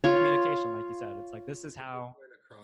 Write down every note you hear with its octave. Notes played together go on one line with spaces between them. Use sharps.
F4 C#5